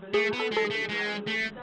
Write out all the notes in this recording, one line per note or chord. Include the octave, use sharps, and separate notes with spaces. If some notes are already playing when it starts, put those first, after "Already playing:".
A3 G#4
B3
A4
G#3 A4
G#4
A3
G#3
A3